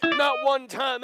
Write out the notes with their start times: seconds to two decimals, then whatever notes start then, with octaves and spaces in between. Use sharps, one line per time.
0.03 E4
0.12 D5
0.20 D#5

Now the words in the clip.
Not one time